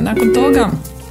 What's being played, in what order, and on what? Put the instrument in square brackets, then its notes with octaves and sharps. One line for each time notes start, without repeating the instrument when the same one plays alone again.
[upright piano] C#4
[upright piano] D#4 [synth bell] F#4
[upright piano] C#4 [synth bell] A#4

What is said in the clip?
Nakon toga